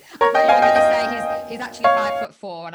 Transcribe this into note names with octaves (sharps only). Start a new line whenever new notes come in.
A#4 C#5
D#5 G5
F5 G#5
D#5 G5
D#5 G5
C#5 F5